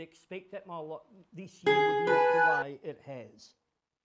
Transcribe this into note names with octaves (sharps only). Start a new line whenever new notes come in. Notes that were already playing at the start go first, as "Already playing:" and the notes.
G#4
B4 G#5 A5 F#6